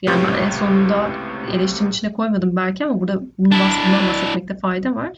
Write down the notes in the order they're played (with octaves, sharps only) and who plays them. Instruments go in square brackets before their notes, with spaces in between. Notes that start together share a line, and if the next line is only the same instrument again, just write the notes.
[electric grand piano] C#2 A2 C3 G4 B4 C#5
[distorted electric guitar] D4 E4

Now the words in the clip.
Yani ben en sonunda eleştirinin içine koymadım belki ama burada bunu bas, bundan bahsetmekte fayda var.